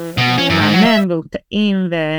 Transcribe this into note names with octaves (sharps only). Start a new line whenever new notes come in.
B2
C#4
F#2
G#2
F#3
E5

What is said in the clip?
הוא מהמם והוא טעים